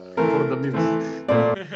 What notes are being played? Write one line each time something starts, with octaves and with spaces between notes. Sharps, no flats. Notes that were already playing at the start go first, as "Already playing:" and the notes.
E3 A3 C4 A#4
E3 A3 C4
A#2 A3 C4 D5